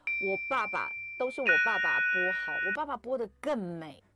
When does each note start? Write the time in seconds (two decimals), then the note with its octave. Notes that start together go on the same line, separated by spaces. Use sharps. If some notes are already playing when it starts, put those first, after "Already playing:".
0.07 D7
1.46 F#6 A#6 D#7 F7